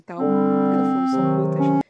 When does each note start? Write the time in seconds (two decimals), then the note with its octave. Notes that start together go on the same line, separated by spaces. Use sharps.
0.19 D3 G3 C4
1.12 C3 D#3 F#3
1.58 C#4